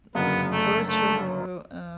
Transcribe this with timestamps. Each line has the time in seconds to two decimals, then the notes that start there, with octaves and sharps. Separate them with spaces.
0.15 G1 F#2 C#3 F#3 A#3 B3
0.51 A3
0.88 A3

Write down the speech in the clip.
то, чого е,